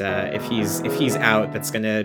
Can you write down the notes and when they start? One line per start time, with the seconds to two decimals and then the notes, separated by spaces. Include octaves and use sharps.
0.08 D2 D#5
0.34 E1
0.59 E3
0.84 C#3
1.10 D3 E5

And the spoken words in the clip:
uh, if he's if he's out, that's gonna